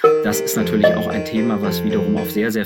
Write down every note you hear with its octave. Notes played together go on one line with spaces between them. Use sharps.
D#3 A#4
C3
F2
F2 D#5
D#3
C3
F2
F2
D#3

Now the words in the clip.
das ist natürlich auch ein Thema, was wiederum auf sehr, sehr